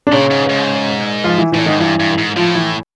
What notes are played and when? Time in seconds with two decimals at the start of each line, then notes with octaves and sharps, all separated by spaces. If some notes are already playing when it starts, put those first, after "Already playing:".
0.07 D4
0.12 A#2 C#3 C#4
0.31 G#2
0.49 G#2
1.24 F3 F4
1.38 E3 E4
1.52 A2 E3 E4
1.66 G#2 D#3 D#4
1.80 G2 E3 E4
2.00 G2
2.18 G#2
2.36 A2 F3 F4
2.55 E3 E4